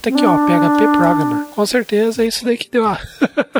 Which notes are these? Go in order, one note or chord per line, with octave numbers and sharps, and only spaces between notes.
C4
D4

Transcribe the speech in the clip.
tá aqui, ó, PHP Programmer. Com certeza é isso daí que deu a,